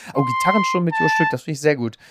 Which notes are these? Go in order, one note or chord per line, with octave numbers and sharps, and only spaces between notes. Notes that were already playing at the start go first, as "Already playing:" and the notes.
C6
A5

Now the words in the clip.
Oh, Gitarrenstunden mit Jo Stück, das finde ich sehr gut.